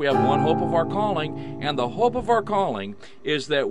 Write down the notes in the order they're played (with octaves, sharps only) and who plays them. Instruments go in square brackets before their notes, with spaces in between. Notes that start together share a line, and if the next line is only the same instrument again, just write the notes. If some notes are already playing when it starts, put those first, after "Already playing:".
[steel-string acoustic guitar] D2 A2 C#3 G4 G5 G#5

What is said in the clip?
We have one hope of our calling, and the hope of our calling is that